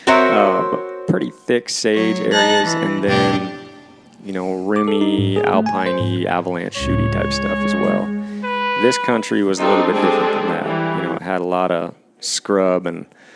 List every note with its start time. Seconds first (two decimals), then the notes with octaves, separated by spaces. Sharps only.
0.07 C4 F#4 A#4 C5 C#5 E5
1.93 F#3 C#5
2.31 D#4 A5 F#6 A#6
2.64 E3
3.04 F2 A2 C3 D4 G4
4.76 D6
4.88 A4
5.01 D#4
5.18 G#2
5.36 G#4
5.54 A3
5.66 G#5
5.86 C5
6.01 G#2
6.77 C#2 A2 C#5
7.15 G#3
8.44 B4
9.58 C4 D4 D#4 F4 A4
9.91 G3 G#3 C4 D4 G#4 A4
10.64 E3 G3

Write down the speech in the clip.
Uh, but pretty thick sage areas, and then you know, rimmy, alpiney, avalanche shooty type stuff as well. This country was a little bit different than that. You know, it had a lot of scrub and